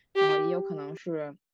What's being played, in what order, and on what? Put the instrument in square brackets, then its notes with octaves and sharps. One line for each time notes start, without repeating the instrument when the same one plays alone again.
[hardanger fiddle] G4